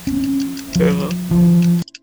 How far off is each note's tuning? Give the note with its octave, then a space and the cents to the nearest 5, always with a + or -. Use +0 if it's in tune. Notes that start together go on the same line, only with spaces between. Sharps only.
C#4 -20
F3 +45
F3 -15